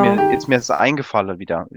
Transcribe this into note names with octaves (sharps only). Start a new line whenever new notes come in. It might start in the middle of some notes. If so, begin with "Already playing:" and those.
D#3 G4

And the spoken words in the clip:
mir, ist mir das eingefallen wieder.